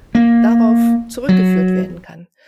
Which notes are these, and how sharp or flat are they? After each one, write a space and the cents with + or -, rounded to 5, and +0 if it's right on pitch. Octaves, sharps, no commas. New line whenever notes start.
A#3 +5
F#3 +0